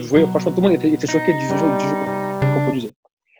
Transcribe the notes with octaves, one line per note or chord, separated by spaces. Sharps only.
B2 F#3
D#4
G3 B3 D4
C3 G3
C#3 D4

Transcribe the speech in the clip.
jouait, franchement, tout le monde était, était choqué du jeu, du jeu qu'on produisait.